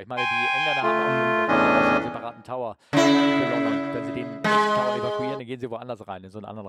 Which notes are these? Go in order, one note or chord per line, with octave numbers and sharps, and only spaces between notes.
G5 G#5 C6
A3 F4
E2 A2 E3 C#4 D4 D#5
C#3 E4
G#3